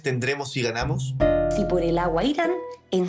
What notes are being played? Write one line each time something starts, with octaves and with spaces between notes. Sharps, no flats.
D2 C3
F1 E3 D4 F4 D#5
B4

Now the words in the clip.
tendremos si ganamos? Si por el agua irán, en